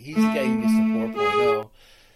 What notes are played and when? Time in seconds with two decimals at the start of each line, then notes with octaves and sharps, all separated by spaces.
0.12 A3
0.58 A3
1.16 G#4